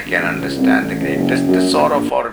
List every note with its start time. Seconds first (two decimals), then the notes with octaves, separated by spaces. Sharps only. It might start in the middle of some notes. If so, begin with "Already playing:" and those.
0.05 E1
0.19 A1
0.37 C#2
0.56 C2
0.80 A1
1.00 C#2
1.15 F#1
1.47 F#2
1.71 D#1
1.92 A#1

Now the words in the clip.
can understand. The greatest sorrow for